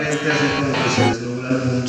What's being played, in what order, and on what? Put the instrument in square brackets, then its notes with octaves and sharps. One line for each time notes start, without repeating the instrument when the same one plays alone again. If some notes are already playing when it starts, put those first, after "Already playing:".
[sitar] C#3
[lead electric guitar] G3 C4
[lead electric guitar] G2 [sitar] E3 F3
[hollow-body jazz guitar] A2 C4 G#4 [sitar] F3 A#3 [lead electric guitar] F#5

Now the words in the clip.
enfrente, así como que se les nubla el mundo.